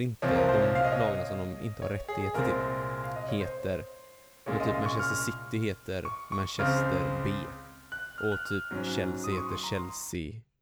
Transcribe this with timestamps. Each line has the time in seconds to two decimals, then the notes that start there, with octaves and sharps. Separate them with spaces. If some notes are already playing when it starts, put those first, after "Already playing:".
0.22 C2 A#2 F3 C4 C#5
0.35 A#4
0.49 C5
0.62 C#5
0.75 F5
0.84 D#5
0.92 C#5
1.01 D#5
1.82 C#5
2.08 G#4
2.21 G#4
2.34 C2 A#2 G#3 C4 A#4
3.04 F5
3.16 D#5
3.28 C#5
3.41 C5
4.46 C2 A#2 G#3 C#4 C#5
4.60 D#5
4.74 F5
4.86 C#6
4.99 F6
6.05 C#6
6.32 C#6
6.59 C#2 C#3 G#3 C4 F6
7.92 F#6
8.18 F6
8.32 F#6
8.45 F6
8.71 G#2 F#3 C#4
9.24 D#6
9.32 C6
9.37 C#6
9.50 C6
9.64 A#5
9.76 C6